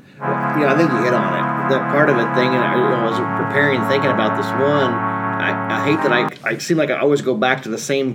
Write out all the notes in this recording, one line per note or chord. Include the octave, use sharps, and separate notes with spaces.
C#3 F3 G#3 B3 E4
A2 F#3 A3 C#4
D#3 G#3 C4 D#4 G4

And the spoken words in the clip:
Well, you know, I think you hit on it. That part of it thing, and I- you know, as we're preparing and thinking about this one, I, I hate that I, I seem like I always go back to the same